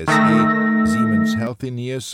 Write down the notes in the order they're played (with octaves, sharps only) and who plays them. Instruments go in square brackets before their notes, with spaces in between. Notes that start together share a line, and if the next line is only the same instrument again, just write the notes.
[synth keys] D#3 A3 E6 A#6